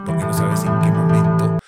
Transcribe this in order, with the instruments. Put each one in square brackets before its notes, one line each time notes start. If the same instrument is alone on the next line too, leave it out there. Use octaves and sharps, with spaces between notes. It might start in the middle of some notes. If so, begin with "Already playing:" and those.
Already playing: [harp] G3
E3
A2
A2
G3
A2
E3
G3
A2
A2
E3